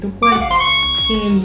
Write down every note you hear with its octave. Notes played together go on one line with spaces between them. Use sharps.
D6
F#5
F5
C6
C#6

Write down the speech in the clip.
tu cuerpo, que el